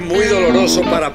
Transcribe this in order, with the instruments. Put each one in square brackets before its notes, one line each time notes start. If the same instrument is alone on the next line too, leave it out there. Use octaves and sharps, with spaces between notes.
[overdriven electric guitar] A#3
[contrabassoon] B2
E2
[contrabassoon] G#1 [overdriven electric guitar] A4 D#5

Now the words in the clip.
muy doloroso para